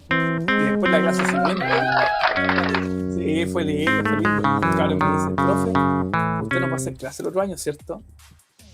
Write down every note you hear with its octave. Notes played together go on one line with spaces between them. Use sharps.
E3 C4
G#3 C4
F#3 C4
C3
F#2 C#4
G#2 C4
A3
G#3
C#3
F#2 E3
F#2 D#3
F#2 C#3
C#3
A2 E3
C3 C#4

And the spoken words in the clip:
Y después la clase siguiente. Sí, fue lindo, fue lindo. Los cabros me dicen, profe, usted no va a hacer clase el otro año, ¿cierto?